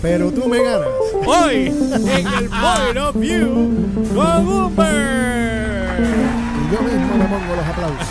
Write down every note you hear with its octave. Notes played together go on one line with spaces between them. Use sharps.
D#4
D4
C4
A#4
C5
D5
C5
A4
G4
D#4
D4
C4
D4
C4
A3
G3
F3
G3
A3
A3
A#3
A#3
A3
F3
G3
A3
G3
F3
G3
A3
G3
G3
A3
A#3
A#3
A3
C4
A#3
C4
C4
A#3
A3
G3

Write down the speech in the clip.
Pero tú me ganas. Hoy, en el Point of View, con Humber. Y yo mismo me pongo los aplausos.